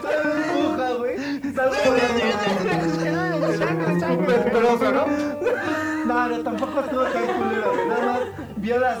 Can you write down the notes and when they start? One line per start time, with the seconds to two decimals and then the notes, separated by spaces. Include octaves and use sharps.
0.24 D4
0.37 D#4
0.49 F4
0.61 D#4
1.85 C4
1.97 B3
2.09 A#3
2.22 A3
2.34 G#3
2.47 G3
2.59 F#3
2.72 E3
3.70 E3
3.87 F3
4.03 F3
4.19 F#3
4.36 G#3
4.46 A#3
4.52 A3
4.69 A#3
4.81 C4
4.94 C#4
5.06 D4
5.67 D#4
7.16 F4
7.29 F#4
7.41 G4
7.53 G#4
7.65 B4
7.78 A#4
7.91 A4
8.03 G4